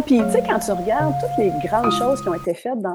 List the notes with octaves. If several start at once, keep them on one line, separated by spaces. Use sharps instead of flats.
F#3 A3 G#4 C#5 F5
C#3
G#3 E4 F4 D#6